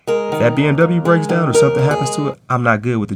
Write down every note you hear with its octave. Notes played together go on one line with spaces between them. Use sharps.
G#3 A#4
D#3
D#2
D#2
G#3
D#3
D#2 A#4
D#2
G#4
G#3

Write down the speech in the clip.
if that BMW breaks down or something happens to it, I'm not good with the